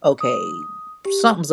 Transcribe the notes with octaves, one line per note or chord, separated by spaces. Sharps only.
D#6
G4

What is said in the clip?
okay, something's